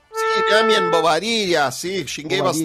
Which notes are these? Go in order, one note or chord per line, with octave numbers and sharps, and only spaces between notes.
A4